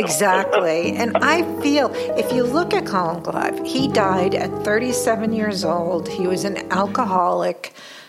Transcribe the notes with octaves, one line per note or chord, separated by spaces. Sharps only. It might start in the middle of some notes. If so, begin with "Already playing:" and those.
Already playing: A#3 C#5 G5
D#5
C#5
B4
G2 D#3 G#3 B3 D#4
A#4
G#4
E4
A#4
B4
D#5
C#5
B4
D#2 D#3 G#3 A#4
G#4
E4
E4
G4
E4
G1 G2 D#3 G#4
G4
E4
G4
G#4
B4
A#1 G#2 G3
C#5
A#4
G#4
G4
E4
G#2 D#3 G3 A#3 D#4